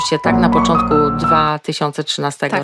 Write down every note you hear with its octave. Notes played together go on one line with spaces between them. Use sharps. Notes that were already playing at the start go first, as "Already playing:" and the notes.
Already playing: B5
A#1 A#2 F#3
B5
C#6
D#6
E6
E6